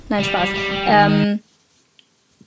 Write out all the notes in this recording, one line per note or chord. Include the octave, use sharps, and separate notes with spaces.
G3
G3
G3
G3
D#3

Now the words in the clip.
Nein, Spaß. Ähm,